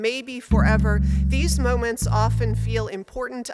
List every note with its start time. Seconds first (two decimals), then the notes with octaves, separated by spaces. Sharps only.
0.51 C#2 F#3
2.02 A1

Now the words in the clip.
maybe forever, these moments often feel important